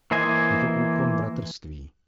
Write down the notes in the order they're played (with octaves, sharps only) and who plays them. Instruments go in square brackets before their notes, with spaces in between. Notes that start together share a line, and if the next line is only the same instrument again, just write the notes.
[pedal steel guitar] E3 A#3 C5 D#5 G#5